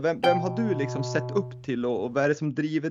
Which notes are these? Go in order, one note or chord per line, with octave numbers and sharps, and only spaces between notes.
B2 G5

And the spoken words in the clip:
Vem, vem har du liksom sett upp till och, och vad är det som driver